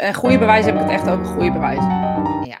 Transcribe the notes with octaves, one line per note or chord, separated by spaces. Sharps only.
F#2 F#3 C5 D#5
G2 D#3 F#3 D5 F#5
D#5 G5
G5 A#5
D#2 D#3 F#3
C2 C3 G3
F#2 F#3 G5 A#5
F#5 A5
D#5 G5
G2 D#3 G3 A5
A#5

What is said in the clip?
En goede bewijzen heb ik het echt over goede bewijzen. ja.